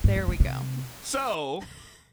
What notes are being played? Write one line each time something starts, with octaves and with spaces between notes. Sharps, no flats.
G#2
F2
D3
C3